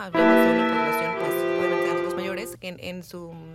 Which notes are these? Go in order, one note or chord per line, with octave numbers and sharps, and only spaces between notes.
A#3 E4 G4 B4 E5 A5
A#4
F3 G4